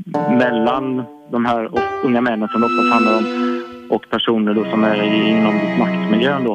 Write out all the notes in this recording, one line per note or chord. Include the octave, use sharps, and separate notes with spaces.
D3
G4
B3 F4 B4 E6
C3 F3 F#3 E4 G#4 D#5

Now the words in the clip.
mellan de här unga männen som det oftast handlar om och personer då som är inom maktmiljön då